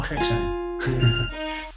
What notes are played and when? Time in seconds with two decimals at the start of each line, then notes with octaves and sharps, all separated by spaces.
0.17 F4 G#5
1.01 F6
1.33 D#4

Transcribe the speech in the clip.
gek zijn. Ja. Ik